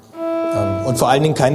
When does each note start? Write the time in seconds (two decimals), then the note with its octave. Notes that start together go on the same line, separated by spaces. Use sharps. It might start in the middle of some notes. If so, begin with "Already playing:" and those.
0.16 E4 E5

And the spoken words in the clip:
Ähm, und vor allen Dingen keinen,